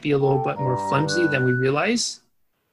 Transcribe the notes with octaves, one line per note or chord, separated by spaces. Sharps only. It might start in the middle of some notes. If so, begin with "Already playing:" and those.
G4 A4 G5
G2 A#5
F#6